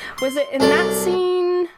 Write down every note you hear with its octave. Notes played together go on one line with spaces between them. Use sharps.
C6
C2 F#3 A4 D5